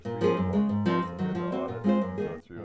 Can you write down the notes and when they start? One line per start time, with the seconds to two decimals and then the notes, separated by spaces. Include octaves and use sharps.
0.05 A#2
0.21 F3 A#3 C#4 G#4
0.37 F#2
0.53 C#3 G#3
0.69 G#2
0.86 F3 C4 D#4
1.02 F2
1.19 D#3 F#3
1.35 F3
1.52 C4 F#4 C5
1.68 A#2
1.84 G#3 C4 F4 C5
2.01 F#2
2.18 D#3 A#3 D#4 G#4